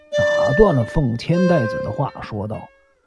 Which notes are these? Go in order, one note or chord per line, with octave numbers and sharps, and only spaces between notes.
D5
C5